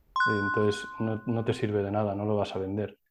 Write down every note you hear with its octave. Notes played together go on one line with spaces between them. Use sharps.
C6 F#6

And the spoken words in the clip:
entonces no, no, te sirve de nada, no lo vas a vender.